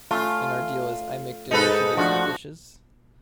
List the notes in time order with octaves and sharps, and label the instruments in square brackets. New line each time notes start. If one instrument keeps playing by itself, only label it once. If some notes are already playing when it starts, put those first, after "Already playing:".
[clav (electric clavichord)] A3 C#4 [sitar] F4
[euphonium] G#2 [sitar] D#4 A4 B4
[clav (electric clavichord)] F3 A3 F#5 [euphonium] D4 [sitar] F#4